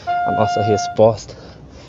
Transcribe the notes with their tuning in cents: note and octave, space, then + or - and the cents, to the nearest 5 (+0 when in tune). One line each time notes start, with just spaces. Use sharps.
F5 +15